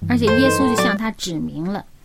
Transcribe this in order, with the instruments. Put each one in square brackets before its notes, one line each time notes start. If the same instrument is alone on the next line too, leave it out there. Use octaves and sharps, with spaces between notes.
[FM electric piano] G2 E3
[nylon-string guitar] D#2 A4 [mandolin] C5
[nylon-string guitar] D#4 B4
A2 A3
[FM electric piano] F#3 [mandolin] D5